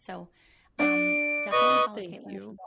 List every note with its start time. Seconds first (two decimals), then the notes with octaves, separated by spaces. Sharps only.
0.79 D4 D5 D7
1.52 B4 D#5 C#6